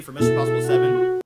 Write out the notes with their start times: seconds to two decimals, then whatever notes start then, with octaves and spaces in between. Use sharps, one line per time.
0.19 B2 B3 E4 A4
0.66 F#4